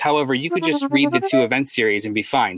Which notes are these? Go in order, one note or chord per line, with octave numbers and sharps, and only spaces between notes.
F4
E4
D4
C#4
D4
D4
F4
G4
E5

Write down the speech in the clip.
However, you could just read the two event series and be fine.